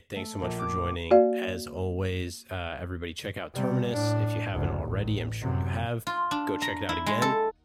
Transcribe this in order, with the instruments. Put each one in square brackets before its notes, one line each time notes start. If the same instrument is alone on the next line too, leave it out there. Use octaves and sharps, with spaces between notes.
[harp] A3
A#1
D6
[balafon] A#3 F#4 D5 F5
[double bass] C3 G3
A2 D4
F#1 D2
A1
F#2 C3
[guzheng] F4
D4
A#5
E4
G#3
A4